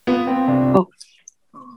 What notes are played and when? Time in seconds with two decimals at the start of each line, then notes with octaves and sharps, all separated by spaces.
0.07 B3 F4
0.27 C4
0.48 C3 D4